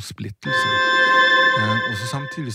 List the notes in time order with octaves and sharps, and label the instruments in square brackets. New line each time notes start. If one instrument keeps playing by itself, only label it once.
[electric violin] C5 A6